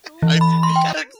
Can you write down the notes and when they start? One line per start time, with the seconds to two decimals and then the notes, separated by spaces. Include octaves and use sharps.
0.22 E3
0.41 B5
0.63 C6
0.76 G5